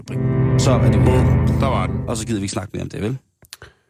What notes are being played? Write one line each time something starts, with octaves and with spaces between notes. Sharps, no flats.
B1 E2 A2 C3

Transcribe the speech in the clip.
april. Så er det ud af Bum, der var den. Og så gider vi ikke snakke mere om det, vel?